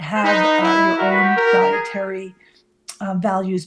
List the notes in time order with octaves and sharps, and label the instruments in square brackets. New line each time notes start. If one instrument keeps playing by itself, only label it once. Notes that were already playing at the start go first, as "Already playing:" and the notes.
[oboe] C5
[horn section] D#4 [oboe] B4
[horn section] E4
[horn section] F#4 [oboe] A#4
[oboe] B4
G4
[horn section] A#4
[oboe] G#4